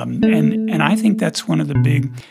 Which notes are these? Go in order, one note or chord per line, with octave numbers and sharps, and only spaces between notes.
A3
B2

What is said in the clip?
Um, and and I think that's one of the big,